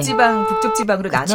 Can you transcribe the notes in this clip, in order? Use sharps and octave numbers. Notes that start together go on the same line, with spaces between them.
A4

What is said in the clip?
지방, 북쪽 지방으로 그렇죠.